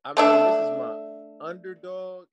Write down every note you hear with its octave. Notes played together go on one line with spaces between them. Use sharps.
A3 D4 E5